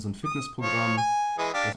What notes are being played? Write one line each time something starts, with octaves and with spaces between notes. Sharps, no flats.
D#6
F3 C#5
G#5
E3 G#3 D#6
D4 G4 F5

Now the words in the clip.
so ein Fitnessprogramm, dass